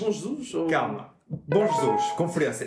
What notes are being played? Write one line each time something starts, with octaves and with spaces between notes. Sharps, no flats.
B4
E5
A#5
A4
G#5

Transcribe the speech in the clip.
no Bom Jesus? Ou... Calma. Bom Jesus, conferência.